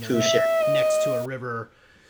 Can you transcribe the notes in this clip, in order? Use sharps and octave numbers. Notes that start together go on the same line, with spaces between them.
E5
D#5